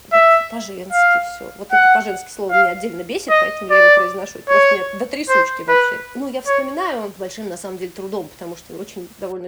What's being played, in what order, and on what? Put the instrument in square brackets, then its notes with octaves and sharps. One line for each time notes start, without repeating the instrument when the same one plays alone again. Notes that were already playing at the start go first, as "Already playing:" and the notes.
[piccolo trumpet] E5
F5
F#5
F5
D#5
D5
C#5
C5
B4
C#5